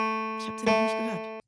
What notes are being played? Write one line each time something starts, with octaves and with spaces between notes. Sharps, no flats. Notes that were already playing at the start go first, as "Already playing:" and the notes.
Already playing: A3
A3